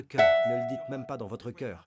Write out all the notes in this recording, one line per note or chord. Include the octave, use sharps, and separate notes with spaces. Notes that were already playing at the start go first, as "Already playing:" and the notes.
E5 F#5